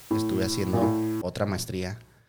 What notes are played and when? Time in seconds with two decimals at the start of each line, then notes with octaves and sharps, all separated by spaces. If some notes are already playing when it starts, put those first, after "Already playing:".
0.11 A2
0.73 A#2
0.82 A2